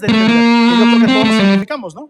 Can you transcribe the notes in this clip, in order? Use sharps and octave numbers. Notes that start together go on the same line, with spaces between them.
A#3
A3
A#3
C4
A3
G3